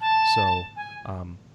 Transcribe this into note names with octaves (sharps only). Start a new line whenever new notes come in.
A5
G#5